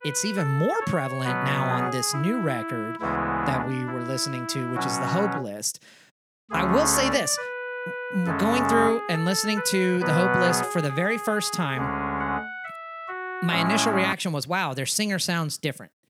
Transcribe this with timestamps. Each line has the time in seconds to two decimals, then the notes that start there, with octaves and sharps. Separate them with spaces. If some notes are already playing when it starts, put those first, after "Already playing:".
Already playing: B4
0.38 A4
0.81 C#5
1.25 B2 F#3 B3 B4
1.69 G#4
2.13 E4
3.00 D2 C#3 E3 G#3 B3 E4
3.44 D4
3.88 E4
4.75 B2 F#3 C#4 F#4
6.51 D2 D3 A3 C#4 G#4
6.95 D5
7.37 B4
8.25 F#2 C#3 G#3 C#4 A4
8.70 G#4
9.14 A4
9.57 B4
10.01 B2 F#3 B3 B4
10.45 G#4
10.89 G#4
11.76 D2 D3 G#3 C#4
12.20 F#5
12.64 E5
13.08 F#4
13.51 A2 G#3 C#4 E4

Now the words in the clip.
It's even more prevalent now on this new record that we were listening to, which is the Hope List. I will say this going through and listening to the Hope List for the very first time, my initial reaction was, wow, their singer sounds different.